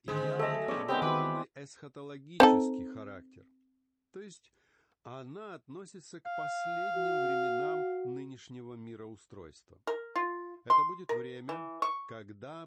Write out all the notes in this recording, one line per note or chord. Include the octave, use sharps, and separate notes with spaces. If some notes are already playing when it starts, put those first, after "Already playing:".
D3 D#3 G#3 C4 G#4
A3 A4 D#5 E5 G#5
F#2 B3 C#4 G#4 D5 C#6
C3 G#3 B3 C4 G4 C#5 D#6 G6
D#3 F#4 B4 G5 G#5 D6
C4 D#4 A4
F5
F#4
A#4
F4
C6
A#4
E3
C#6